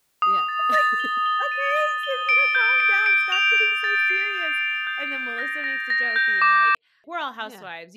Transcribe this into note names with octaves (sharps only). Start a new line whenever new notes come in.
D#6
A6
A6
G7
G7
D#7
G7
G7
D7
G6
D7
D7
F7
F7
A6
C7
A6
A6
G6
D7
A#6
A#6
A#6
G6
D6